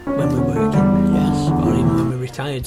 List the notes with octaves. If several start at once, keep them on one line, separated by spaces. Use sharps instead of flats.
C#4
E2 D4
D3 C#4
D3 A3
E2 G3
E2
D3
D3
E2
A2
E3